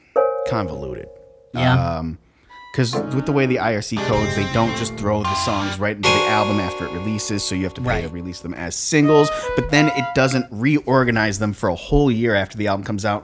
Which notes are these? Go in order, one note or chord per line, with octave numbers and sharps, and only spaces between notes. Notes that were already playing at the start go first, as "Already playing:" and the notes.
A#4 C5 C#5 F5 G#5
B5
G#2 D3 C#4 D#4 F4
D2 C3 G3 G#3 D4
F#1 F2 C4
D#1 A3 C7
F2
E4 F4 G5 C6 D6
G3 A#3
D4 F#4 A#4 C5 G#5
D#5
B4
F5 B5
F5